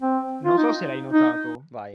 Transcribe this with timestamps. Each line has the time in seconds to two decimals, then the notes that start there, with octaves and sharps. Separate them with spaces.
0.02 C4
0.45 F4
0.58 D#4
1.13 D#4